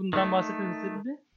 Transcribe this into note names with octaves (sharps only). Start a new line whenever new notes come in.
D#3 A3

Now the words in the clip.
Bundan bahsetmemin sebebi